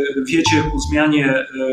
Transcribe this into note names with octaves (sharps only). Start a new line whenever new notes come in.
G#2 A5
G1
D#2